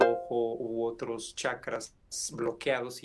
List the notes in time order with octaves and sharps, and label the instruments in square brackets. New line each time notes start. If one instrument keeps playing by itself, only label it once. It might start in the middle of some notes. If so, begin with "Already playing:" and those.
[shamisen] C5 F5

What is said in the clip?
ojo u otros chakras bloqueados